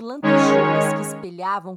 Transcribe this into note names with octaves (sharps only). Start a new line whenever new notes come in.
D#3 G#3 C#4 C#5